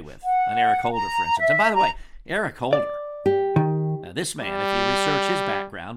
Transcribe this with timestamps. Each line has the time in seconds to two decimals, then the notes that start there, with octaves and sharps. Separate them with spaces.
0.24 F#5
0.92 A#5
1.40 E5
1.74 A#5
2.73 D5
3.26 G4
3.56 D#3
4.39 G3